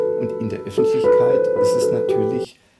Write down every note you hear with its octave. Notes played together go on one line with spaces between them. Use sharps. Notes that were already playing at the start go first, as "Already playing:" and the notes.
Already playing: A4 B4
A4
B4
C5
B4
A4
G4